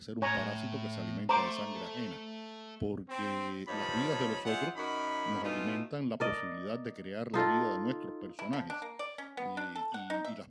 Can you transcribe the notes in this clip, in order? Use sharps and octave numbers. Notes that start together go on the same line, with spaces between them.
A2 C#5 G#5 A#5
A3 C5 A#5 D6
C4
G2 F3 D#4 C#5 A5 B5
F4 G#4 C5 D5 E5 F#5
F#2 D#4 F#4 A#4 B5
B2 E3 A3 D#4 F4
A#4 D5 D#5
D#4 F4 A4
E4
F3
D4
A#3
D5
C#4
B3
D4
A4
F#5
D#4
E5